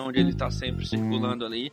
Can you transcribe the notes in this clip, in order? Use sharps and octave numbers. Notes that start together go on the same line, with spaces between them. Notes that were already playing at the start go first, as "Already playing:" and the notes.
A1 F3 C#4
G#1
F1
A2